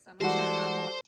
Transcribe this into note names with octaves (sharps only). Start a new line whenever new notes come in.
E3 G3 G#3 F#4 A4 C5 D5